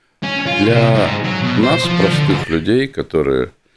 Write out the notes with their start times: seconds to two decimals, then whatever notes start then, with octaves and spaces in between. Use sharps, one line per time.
0.23 C#4
0.46 F4
0.69 C3
0.95 G#2
1.24 F#3
1.42 B2
1.63 C5
1.85 F3
2.10 D3
2.27 G#2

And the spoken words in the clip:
Для нас, простых людей, которые